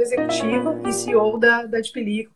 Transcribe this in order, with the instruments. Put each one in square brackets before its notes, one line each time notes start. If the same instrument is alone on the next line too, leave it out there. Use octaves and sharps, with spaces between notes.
[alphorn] A#2 [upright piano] D#4 D#5
[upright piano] E4 E5
C#4 C#5
B3 B4
G4
G#4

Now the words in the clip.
executiva e CEO da, da Deep Legal